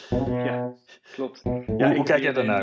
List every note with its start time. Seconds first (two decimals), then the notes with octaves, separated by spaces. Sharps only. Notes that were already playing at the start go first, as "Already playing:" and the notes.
0.12 B2
0.19 C#3
0.27 B2
1.46 B2
1.68 A2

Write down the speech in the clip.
Ja, klopt. Hoe, Ja, hoe ik kijk jij heb hier een daarnaar?